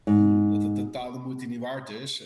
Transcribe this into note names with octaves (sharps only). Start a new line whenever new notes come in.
G#2